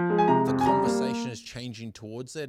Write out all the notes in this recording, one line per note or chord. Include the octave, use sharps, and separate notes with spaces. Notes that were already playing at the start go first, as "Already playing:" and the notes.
Already playing: F3
G#3
G#5
C3 A#5
F2
G#5
G3 A#5
A#3